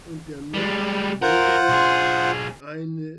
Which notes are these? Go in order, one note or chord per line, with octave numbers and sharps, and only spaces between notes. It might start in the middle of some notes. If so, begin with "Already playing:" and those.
G3 G#3
F2 F4 A#4 C5 F#5
B1 G#4